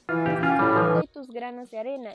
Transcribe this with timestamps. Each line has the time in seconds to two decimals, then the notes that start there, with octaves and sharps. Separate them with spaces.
0.09 E3 F4
0.25 A#3 G4
0.42 C#4 F4
0.59 A2 G3
0.76 E3 F3